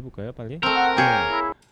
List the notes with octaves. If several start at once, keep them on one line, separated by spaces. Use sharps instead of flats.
A3 C4 A#4
F#5
A#3 G#4 C#5 G5
E4